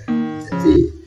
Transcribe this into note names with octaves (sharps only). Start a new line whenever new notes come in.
D#3 A#3
C#3 F3